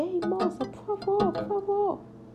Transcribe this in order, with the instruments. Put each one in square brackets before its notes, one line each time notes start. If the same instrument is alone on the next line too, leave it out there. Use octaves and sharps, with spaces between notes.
[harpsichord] G#3 F#5
A#3 D4 F4 G#4 D#5 E5
G4 B5
F5
D3 G#3 A#3 D#4 F#4 B4
G#2 E3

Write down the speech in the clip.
Ei, moça, por favor, por favor.